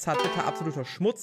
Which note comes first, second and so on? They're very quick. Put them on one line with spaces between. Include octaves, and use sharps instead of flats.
B3 G4 A3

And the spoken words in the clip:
Zartbitter absoluter Schmutz